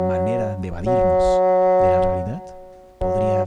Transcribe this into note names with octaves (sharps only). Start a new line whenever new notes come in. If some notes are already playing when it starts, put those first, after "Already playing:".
Already playing: F#3
F#3
F#3